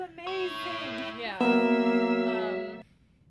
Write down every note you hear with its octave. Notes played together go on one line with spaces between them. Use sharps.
E4 C#5
F#3 A#3 B3 E5